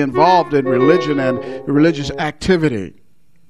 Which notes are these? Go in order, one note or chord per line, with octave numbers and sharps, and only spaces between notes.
F#4
F4
F3 F#4
G4
D#3 F#4
E3
F3
C#3
C3
C#3
C#3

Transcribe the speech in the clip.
involved in religion and religious activity.